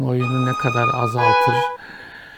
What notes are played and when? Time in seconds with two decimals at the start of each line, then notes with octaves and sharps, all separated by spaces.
0.20 D#6
1.18 B4 G#5